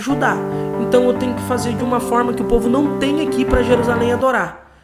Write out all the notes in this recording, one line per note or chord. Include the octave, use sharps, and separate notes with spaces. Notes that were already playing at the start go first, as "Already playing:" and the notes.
D3
G3
D3
G3
D4
G2
G2
D3
C4
G3
C3
G3
C3
G3
G3
C3
G2
A1
G2